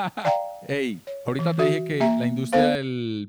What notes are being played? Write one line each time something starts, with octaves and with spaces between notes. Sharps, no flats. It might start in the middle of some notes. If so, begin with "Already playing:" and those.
D5 F5 G5 A#5
C#5
E3
F#4 E5
A#3 E5 A#5
B3 A4 C5 F5